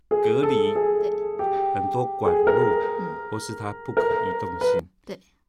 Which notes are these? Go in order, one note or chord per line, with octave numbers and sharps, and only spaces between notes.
G#4
A4
G#4
G4
G#4
A#4
A#4
B4